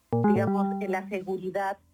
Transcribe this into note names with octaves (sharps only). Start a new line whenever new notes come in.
A#2
G#3
A2
G3